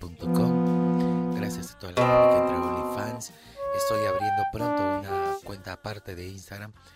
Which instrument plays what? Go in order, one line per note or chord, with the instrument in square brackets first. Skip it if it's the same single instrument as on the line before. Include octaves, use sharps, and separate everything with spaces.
[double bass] F3 B3
[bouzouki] B2 C4
[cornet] C#5
G5
D4
G4